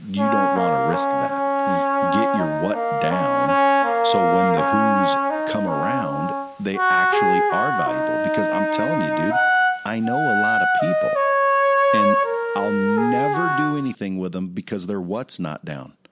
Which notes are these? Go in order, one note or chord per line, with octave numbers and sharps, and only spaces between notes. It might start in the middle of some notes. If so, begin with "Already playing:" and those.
C#4
A#3
C#4
C#4
D#4
A#3
C#4
C#4
A#3
C#4
D#4
C#4
C#4
F#4
G#4
F#4
D#4
F#5
F#5
D#5
C#5
A#4
G#4
F#4